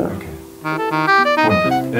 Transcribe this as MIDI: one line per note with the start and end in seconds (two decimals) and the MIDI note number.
0.64 0.77 51
0.78 0.88 69
0.91 1.06 51
1.07 1.24 67
1.25 1.33 74
1.37 1.45 63
1.49 1.66 75
1.71 1.78 78